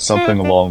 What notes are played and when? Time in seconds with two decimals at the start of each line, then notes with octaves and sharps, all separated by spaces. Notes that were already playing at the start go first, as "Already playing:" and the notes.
0.15 F4
0.25 E4
0.44 D4